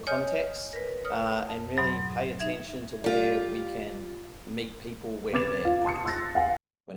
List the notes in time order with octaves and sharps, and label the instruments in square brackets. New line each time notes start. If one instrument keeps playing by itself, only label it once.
[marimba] C#5 D#5 G#5 D#6 F6 G6
A#4 B4
C#5 D#6 F6
F2
G#2 B2 F#3 B5
D#4 E5 G#6
[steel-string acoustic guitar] G3 F4
[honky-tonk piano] B3 D6 G#6 A6 E7
F4
A5 C6 D#6 C#7
C6 E6 F#6 A6 A#6
F5 F#5 G#5